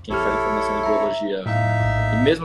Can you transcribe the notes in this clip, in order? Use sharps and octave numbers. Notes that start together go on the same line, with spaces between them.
A#1 E4 G4 A4 C#5 F6
E5 A#5
A2 D#4 E5 F5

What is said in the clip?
quem faz a formação de biologia e mesmo